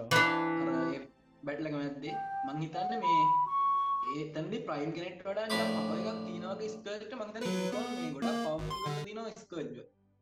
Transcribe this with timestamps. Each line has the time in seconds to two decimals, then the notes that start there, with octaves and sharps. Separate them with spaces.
0.11 E3 D4
2.08 G5
2.74 F#5
3.02 B5
3.47 C#6
5.50 A#1 A2 D4 C#5 B5 D6
7.41 F#3 B4
7.72 B3
8.22 A#3
8.58 G#1
8.70 C6
8.86 D3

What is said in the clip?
අර බැට්ලක මැද්දේ මංහිතන්න මේ ඒ තැන්දි ප්‍රයිම් කෙනෙට් වඩා නිකම් පව එකක් තිනවගේ ස්කර්ට මතන ඉන්කරෝන් මේ ගොඩක් පවෆුල් කරල තින ස්කර්ජ